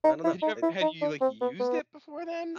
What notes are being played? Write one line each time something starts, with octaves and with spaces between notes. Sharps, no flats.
D#4
E4
D#4
E4
D#4
D4
C4
B3
B3